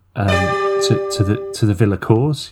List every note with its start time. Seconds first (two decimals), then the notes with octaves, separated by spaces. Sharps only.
0.28 G4 D5